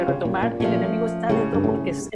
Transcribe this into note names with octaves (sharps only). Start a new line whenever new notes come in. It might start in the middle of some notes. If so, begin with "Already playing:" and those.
Already playing: G3 C#4 F4
C#3
A#2
A#2
A#2 F3 A3 C#4
A2 C#3 G3 C#4
G2
A2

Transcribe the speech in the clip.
a retomar, el enemigo está dentro porque es